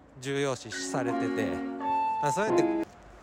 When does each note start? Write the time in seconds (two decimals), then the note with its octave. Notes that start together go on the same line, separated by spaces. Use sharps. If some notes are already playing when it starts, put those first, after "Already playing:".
0.72 C#4 F#4 F#6 A#6
1.07 A#3 F4
1.80 C#5 A5
2.47 C3 G#3 E4 F4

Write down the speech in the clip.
重要視されててそうやって